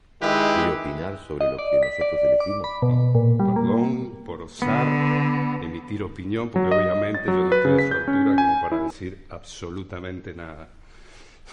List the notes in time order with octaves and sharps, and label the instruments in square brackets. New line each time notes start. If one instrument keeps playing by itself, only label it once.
[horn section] D#3 G#3 E4 G4 B4
[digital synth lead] D#5
D5
B6
D5
D6
B5
B2
A#2
G3
A#3
[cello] D3 [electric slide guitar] B3
[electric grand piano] F#3
D#5
A6
F#3
B4
C#3
B6
G6
C#4
G#5
E4